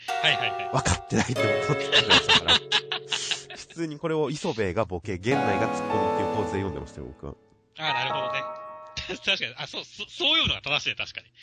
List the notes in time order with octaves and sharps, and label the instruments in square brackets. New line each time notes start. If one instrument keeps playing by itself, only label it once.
[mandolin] F#4 G4 A#4 F5
[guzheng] C#3 F#3 E4 [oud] A4 C#5 D#5
[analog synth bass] G#2
[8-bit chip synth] E3 G#3 B3 [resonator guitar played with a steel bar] C#4 [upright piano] F5 F#5
[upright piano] A4 D5 A5
[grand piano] G#5 A#5 D#6 A#6
D#5 A#5 C#6 E6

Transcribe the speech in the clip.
はいはいはい。分かってないって僕も突っ込んでましたから。普通にこれを磯部がボケ、源内が突っ込みっていう構図で読んでましたよ、僕は。ああ、なるほどね。確かに、あ、そう、そそういうのが正しいね、確かに。